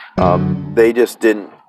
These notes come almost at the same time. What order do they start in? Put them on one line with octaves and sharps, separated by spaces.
F#3 F#2 D3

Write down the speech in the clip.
um, they just didn't